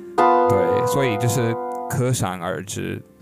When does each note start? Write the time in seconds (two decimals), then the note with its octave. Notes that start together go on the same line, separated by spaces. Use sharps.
0.18 B3 F4 A5 B5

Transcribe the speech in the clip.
对，所以就是可想而知